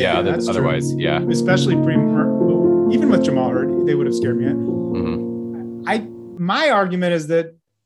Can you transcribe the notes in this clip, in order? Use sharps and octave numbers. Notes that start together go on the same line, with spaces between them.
F3
A#3
C#3
D#4
F3
A#3
C#3
D#4
A3
C4
F3
F4
A3
C4
F3
F4
F3
A#3
A#2
C#4
F3
A#3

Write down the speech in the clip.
yeah other, otherwise, true. yeah. Especially pre, even with Jamal Hurd, they would have scared me. Mm-hmm. I my argument is that